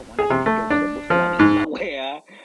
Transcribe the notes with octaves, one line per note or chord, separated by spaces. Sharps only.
G#4
C3
A3
D4
F3
G#2